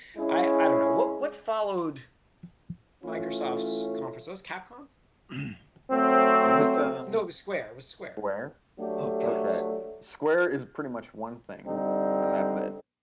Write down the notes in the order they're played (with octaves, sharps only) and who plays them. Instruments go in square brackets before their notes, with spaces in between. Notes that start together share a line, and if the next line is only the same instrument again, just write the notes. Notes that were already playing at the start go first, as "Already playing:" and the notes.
[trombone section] G#3 C#4 E4 G#4
E3 A3 C#4 F4
F#3 A3 C4
F#3 A3 D4 G4
D3 G3 C4 D#4